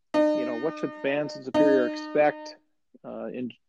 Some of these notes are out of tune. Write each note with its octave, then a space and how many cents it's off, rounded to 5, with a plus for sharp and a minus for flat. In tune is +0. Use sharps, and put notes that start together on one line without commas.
D#4 -45
D#4 -35